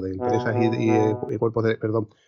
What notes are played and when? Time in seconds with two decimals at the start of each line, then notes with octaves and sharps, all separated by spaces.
0.20 B2
0.53 B2
0.86 B2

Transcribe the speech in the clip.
de empresas y, cuerpos de, perdón,